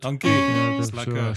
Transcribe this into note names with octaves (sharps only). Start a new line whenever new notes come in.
C#4